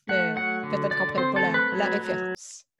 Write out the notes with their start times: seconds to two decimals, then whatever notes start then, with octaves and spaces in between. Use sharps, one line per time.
0.09 A3 F#5
0.36 F#3 F#5
0.63 D3
0.91 D3 D5
1.18 C4 C5
1.36 A4
1.45 A3
1.54 B4
1.72 F#3
1.99 F#3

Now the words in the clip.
ne peut-être comprennent pas la, la, référence?